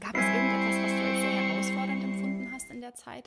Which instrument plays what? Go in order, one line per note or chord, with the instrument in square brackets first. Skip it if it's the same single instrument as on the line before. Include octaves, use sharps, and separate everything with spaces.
[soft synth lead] G3 [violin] C4 C#6 [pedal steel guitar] E4 E5 G#5 [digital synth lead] C7